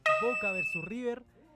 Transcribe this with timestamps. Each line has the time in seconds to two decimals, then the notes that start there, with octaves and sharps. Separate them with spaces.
0.06 D#5 E7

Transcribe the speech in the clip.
Boca versus River.